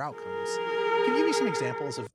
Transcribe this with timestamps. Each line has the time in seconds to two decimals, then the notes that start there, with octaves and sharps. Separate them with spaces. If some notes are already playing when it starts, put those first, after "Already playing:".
0.13 G#4 A#4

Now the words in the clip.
outcomes. Can you give me some examples of